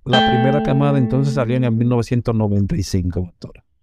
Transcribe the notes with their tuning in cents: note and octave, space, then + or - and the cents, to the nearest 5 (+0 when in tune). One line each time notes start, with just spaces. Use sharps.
A3 +0 G5 +0